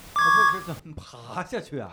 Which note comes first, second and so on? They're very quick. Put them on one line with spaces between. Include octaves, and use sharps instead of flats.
D6 G#6 C#6